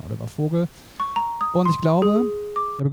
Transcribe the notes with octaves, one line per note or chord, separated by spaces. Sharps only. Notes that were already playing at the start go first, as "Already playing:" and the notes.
C#6
A#5
D#6
C6
G#4
D6